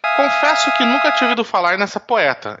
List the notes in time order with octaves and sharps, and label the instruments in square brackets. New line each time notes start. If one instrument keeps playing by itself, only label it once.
[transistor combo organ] E5 F5 G#5 D#6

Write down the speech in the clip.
Confesso que nunca tinha ouvido falar nessa poeta.